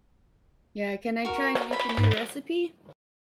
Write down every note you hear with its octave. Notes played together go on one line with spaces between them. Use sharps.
F#4 A#4
B5
G#2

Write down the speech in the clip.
Yeah, can I try and make a new recipe?